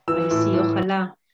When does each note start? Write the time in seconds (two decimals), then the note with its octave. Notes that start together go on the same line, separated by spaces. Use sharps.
0.08 E3 E6
0.31 A2
0.54 A2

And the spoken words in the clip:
Ay, sí, ojalá.